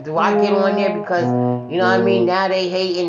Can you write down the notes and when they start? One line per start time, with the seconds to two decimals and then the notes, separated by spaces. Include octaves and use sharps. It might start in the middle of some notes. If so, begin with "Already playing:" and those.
0.18 G#3
1.18 B2
1.80 A#2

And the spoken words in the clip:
Do I get on there because you know what I mean? Now they hating.